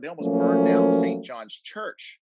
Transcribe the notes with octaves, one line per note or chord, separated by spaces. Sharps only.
F3 F#3 A3 A#3 C#4